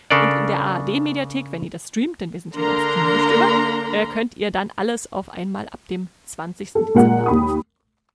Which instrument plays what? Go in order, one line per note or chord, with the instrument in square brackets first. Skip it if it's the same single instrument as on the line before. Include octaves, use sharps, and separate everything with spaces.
[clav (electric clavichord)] C#3 D4 A4 A#4 D5
[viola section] D3 A#3 D4 A#4 A#5 C6
[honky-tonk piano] A4
A#2 G#3 A#4 F#5
D#2 B5 D#6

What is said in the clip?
Und in der ARD-Mediathek, wenn ihr das streamt, denn wir sind ja hier im Streamgestöber, äh, könnt ihr dann alles auf einmal ab dem 20. Dezember abrufen.